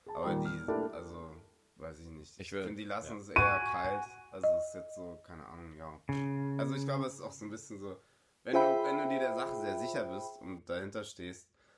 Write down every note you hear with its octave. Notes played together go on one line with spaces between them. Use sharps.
G#4 A5
A#2 D#3 G3
F6
A3 A#3 D4 E4 G4 D5
F#4 G#5 D#7
D#5
C#3
F4 G#4 C5 E5 G5 B5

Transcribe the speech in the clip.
Aber die, also, weiß ich nicht. Ich will- finde, die lassen ja. es eher kalt. Also es ist jetzt so, keine Ahnung, ja. Also ich glaube, es ist auch so ein bisschen so, wenn du, wenn du dir der Sache sehr sicher bist und dahinter stehst,